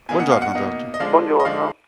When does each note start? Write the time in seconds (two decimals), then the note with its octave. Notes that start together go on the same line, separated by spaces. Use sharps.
0.09 B2 A#3 D#4 G#5
0.20 F#5
0.31 F5
0.42 F#5
0.55 B2 A#3 D#4
0.94 D#5
1.00 D3 F3 G#3 D4 F5
1.40 D#5
1.45 D3 F3 G#3 D4 F5